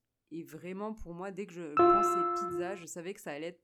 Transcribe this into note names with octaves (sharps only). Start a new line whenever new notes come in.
F4 E6